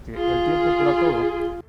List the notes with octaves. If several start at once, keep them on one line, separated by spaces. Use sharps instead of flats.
F4 G#4